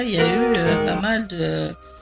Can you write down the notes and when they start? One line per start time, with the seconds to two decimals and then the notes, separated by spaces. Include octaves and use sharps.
0.18 A#3 F#4 A#4
0.66 D#3 G#3